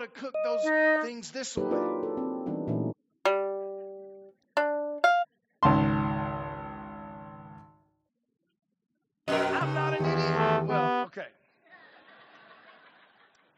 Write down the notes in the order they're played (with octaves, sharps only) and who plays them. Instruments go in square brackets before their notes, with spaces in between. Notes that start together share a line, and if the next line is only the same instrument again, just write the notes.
[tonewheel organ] D#5
[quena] D#4
[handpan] F#3 A#3 D#4 G4 A4 B4
A#3 D4 F4 A#4 B4 D5
A4
C4
E3 G3 B3 D4 D#4
A#2 E3 F#3 A3 C#4 D#4
[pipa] G3
D4
F5
[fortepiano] G#1 C#2 A5 C6
[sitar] F2 B2 A#4 [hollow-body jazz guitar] D#5
[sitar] G2 [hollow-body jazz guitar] C#3
[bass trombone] E2 [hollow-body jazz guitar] D#3 E3
[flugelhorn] A3
B3